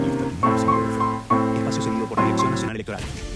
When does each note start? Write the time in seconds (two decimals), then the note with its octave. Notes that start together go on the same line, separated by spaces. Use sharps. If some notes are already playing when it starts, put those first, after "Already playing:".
Already playing: C3 D#3 A#3 C#4
0.43 A2 A3 C4 C#6
0.68 C#6
0.72 C6
1.00 C6
1.30 A2 A3 C4 C#6
2.17 A2 F#3 C4 C6
2.39 C6